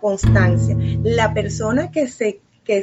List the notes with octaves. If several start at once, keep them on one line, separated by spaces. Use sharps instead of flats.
D#2 A2